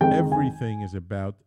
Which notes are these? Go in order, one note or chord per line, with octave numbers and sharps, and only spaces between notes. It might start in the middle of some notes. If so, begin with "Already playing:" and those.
F2 D#3 G#3 G5
G#5